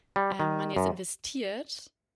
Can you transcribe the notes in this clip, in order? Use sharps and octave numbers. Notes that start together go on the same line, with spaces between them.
G3
D#3
F#2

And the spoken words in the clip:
ähm, man jetzt investiert,